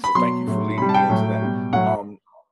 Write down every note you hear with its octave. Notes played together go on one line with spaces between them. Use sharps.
B5
B2 F#3 C6
A2 F#3
C3 G3 B5
A5
G5
A2 F#3
B2 G3
A2 F#3 F#5